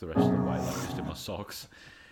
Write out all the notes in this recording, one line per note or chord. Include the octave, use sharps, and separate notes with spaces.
B1 F#2 C3 G#4